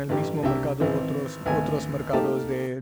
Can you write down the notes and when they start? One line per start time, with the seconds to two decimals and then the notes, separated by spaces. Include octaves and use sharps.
0.09 A1 G2 G4
0.43 C2 D4 G4 E5
0.80 G#1 E3 C4
1.46 G#1 D2 B3 G#5
2.13 A3 A#3 D#4 G4 A#4 A5